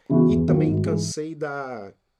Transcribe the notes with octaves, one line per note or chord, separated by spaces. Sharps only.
C#3 E3 B3 F#4
E2
D#3 F#3 A#3
G#1
G#2 E3 G#3